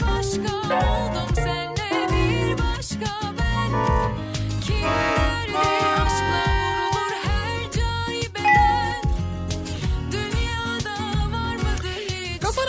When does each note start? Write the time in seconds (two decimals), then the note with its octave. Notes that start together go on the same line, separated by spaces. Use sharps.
0.07 G4
0.70 C5 C#5 D#5 F#5 A5 A#5
1.37 D3 A#4 F5
1.91 E4 F#4 C5 F#5 C6 B6
3.39 F5 A#5
3.56 C#6
3.72 A3 B4 D5 A#5
4.82 C#4 D#4 E4
5.54 D#4 G4 D#6
6.04 G4 A#5
8.45 G#5 B6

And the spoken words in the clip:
başka oldum senle bir başka Kafa